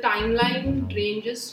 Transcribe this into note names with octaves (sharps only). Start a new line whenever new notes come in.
A#1
F3 G3 A#3 C#4
C2 F2 A#2 D3
F#2